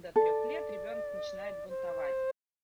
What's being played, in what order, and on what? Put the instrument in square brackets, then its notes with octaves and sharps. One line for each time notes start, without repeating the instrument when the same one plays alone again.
[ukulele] A4 [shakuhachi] D5
[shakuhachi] C5